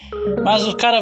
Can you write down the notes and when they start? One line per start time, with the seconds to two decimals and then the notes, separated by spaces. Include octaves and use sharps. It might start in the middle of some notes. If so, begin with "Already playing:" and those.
Already playing: C#2
0.12 G#4
0.25 C#3 G3
0.37 A#3 A#4
0.62 G#4